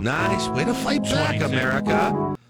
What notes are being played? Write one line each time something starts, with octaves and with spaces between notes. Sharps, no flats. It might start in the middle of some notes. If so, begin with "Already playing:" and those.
A2 E4 F#4
E3
C4
G#3
G#2
D#3
B3
G#3
G2 F#4 G#4
D3
E4 F#4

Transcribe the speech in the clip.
Nice way to fight back, 22. America.